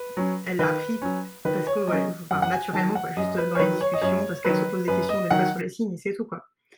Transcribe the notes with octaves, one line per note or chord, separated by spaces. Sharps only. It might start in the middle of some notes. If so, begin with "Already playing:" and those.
Already playing: B4
F#3 C#4
D#3 B4
F#3 C#4
D#3 B4
C#5
F#3 C#4 D#5
F#2 F#5
F#5
G#5
D#3 F#3 A5
F#5
F#2 D#5
B4
C#5
D#3 F#3 B4
C#5
D#5
F#2 C#5
D#3 F#3 B4
F#2 B4
D#5
D#3 F#3 F#5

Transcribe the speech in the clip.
elle l'a appris parce que naturellement quoi, juste dans les discussions, parce qu'elle se pose des questions des fois sur les signes et c'est tout quoi.